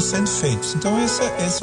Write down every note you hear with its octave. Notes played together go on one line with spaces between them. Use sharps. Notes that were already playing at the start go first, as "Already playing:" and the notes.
Already playing: B2 F#3 F#4 A4
B4
G#4
A4
B4
C#5
C#5